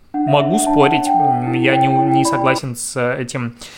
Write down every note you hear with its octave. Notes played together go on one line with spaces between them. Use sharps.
D4 F#5
E5
C#5 E5
F#5
D4 A5
F#5
C#5 F#5
G5
A4 G5
E4
C#5 G5
G5
E4
G5
D5 B5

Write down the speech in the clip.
могу спорить, я не, не согласен с этим